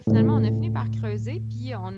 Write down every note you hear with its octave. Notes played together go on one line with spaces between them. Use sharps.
C#2 A2